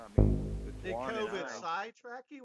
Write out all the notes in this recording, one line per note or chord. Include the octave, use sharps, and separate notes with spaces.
G#1